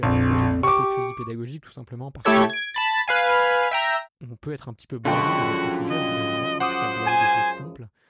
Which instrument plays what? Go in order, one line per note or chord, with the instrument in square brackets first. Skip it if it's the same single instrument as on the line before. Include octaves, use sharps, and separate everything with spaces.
[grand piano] A#1 [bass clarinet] F2
[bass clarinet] G4 [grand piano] C#6 D6
[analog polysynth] A3 E4 G4 A4 C#5 G#6
G#6 D7
A5 B5 A6
B4 F5 G#5
E5 G5 A#5
[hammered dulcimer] F#2 F3 G#3 [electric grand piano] D3 G5 [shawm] F#4
[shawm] D#5
[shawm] C5 [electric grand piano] F#5 D6 D#6
[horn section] G#5